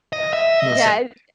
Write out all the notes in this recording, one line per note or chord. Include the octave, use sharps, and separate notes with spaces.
D#5
E5
D#5